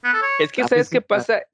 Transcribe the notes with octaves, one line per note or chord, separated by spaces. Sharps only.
B3
A4
C#5